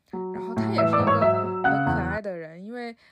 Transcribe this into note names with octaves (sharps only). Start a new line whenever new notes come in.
F#3
F#3
A2
E3 E5 E6
D5 D6
G#2
C#5 C#6
F#3 E5 E6
F#3
C#3 F#5 F#6
E2